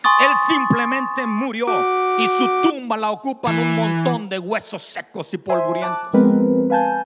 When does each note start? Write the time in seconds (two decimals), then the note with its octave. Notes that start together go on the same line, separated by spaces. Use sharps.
0.04 G#5 C6 C#6 D#6 A6
1.67 F#4 D6
3.47 E3
5.49 C5 E5 G#5 C6
5.82 A5 D6 F#6
6.13 F3 G#3 B3 C4 A#4 B4
6.70 B4 F5 G#5 A5 G6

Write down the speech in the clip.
Él simplemente murió y su tumba la ocupan un montón de huesos secos y polvorientos.